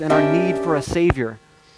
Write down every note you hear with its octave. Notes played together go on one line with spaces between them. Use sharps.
C#4 D4 G4 A#4 D#5 E5